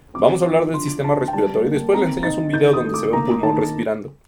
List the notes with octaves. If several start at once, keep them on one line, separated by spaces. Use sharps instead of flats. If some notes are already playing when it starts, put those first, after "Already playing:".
C4 D6
F3
D3 C6
D3 A5
G5
G3 A5
A#3
C4 A#5
D#4 A6
D#3 G6
D#6
A3
D6
A#3 A#5
D#3 A5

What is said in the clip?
vamos a hablar del sistema respiratorio y después le enseñas un video donde se ve un pulmón respirando.